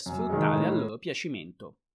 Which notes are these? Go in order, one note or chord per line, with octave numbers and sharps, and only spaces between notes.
F#2
D#3 G#3
A2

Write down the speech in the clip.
sfruttare a loro piacimento.